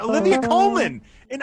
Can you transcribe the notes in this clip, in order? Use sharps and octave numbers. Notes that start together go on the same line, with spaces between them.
A3
G3
C4
A#3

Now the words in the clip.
Olivia Colman, an